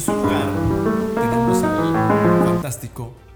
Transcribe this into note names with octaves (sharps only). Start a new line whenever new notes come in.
G#3
G2
G2
E3
G3
A3
A3
A#3
A#3
F#3
D#4
E3
A2
G#3
F3
G#3